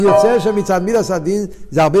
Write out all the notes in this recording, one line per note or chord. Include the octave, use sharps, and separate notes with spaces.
D5 D#5 G5 B5 D6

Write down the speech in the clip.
יוצא שמצד מידס הדין זה הרבה